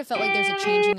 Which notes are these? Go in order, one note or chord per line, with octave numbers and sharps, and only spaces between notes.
G4
G#4